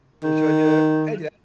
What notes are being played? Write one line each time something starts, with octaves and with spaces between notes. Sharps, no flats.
D#3